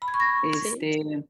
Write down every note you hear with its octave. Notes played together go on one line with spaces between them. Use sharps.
B5
G#6
C#6
A#6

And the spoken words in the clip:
Este...